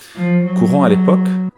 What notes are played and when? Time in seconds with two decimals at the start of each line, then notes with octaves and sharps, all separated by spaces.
0.16 F3
0.45 F#3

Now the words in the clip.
courant à l'époque.